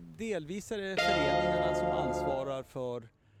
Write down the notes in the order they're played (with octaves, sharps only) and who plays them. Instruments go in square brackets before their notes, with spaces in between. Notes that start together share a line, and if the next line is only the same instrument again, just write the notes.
[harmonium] D2 F3 [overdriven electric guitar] D#5 [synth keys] F5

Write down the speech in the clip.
delvis är det föreningarna som ansvarar för